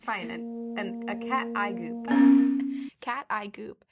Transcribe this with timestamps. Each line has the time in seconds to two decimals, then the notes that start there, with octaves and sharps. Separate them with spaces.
0.22 A#3
2.08 B3 C#4